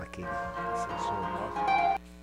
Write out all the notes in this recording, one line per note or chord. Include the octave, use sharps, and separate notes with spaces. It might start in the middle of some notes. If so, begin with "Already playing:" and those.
Already playing: C#5
A#2 F3 A#3
A#2 F3 A#3
G2 F3 G#3 A#5
G2 F3 G#3
G2 F3 G#3 G#5
G5
F5